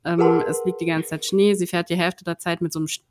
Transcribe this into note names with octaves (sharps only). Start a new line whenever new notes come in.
G#4 A#4 B4 F#5 A5 C6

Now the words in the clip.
Ähm, es liegt die ganze Zeit Schnee. Sie fährt die Hälfte der Zeit mit so einem